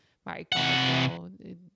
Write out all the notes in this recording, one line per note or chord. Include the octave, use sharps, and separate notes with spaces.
C3 F#5